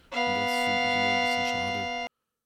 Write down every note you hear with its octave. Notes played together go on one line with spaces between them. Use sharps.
B3 F5